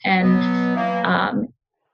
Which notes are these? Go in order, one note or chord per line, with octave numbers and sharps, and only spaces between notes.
B2 F#3 B3
E3 F#3 A#3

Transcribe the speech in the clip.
And um,